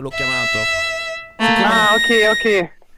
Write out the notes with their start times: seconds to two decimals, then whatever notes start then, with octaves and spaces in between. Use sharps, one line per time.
0.14 E5
1.40 A3 A#3
1.72 A#6